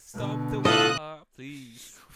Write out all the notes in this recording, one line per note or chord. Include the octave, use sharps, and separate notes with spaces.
B2 D3
A2 F4 A4 D#5 D#6 F#6